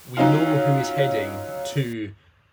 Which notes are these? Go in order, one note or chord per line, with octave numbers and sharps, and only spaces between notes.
F#3 C#4 D#4 F4